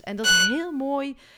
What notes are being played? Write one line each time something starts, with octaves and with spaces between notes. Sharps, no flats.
F#6